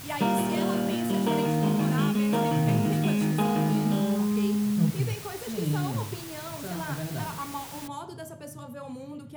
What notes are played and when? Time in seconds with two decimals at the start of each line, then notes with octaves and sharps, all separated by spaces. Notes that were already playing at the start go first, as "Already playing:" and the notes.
0.21 G3 A#3 A#4
0.38 A#2
0.56 G3
0.74 A#2
0.91 A#2
1.10 G3
1.27 D#3 A#3 A#4
1.45 D#3
1.63 G#3
1.79 D#3
1.98 G#3
2.15 G#3
2.33 D#3 A#3 A#4
2.51 D#3
2.68 G#3
2.85 D#3
3.04 G#3
3.21 D#3
3.38 G#3 A#3 G#4
3.56 D#3
3.75 D#3
3.92 G3